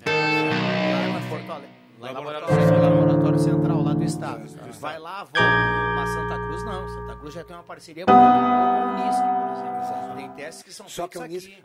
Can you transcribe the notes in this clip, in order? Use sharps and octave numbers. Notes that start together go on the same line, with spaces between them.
D#3 A4
B1
A1 D2 C5
A#1 G#4 A#5 D6 G6 G#6
C2 B3 D#6